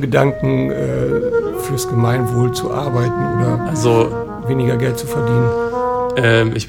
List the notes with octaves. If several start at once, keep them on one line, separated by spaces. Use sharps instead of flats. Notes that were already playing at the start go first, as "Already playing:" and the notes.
D#5
C#5
B4
A#4
B4
A#4
G#4
F#4
F4
D#4
F4
D#4
A#3
G#3
A#3
A#3
B3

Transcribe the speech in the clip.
Gedanken, äh, fürs Gemeinwohl zu arbeiten oder also, weniger Geld zu verdienen. Ähm, ich